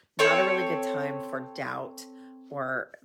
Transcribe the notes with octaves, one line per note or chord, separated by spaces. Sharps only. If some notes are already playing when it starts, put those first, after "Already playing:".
C4 A4 C#5 C#6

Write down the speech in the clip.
not a really good time for doubt or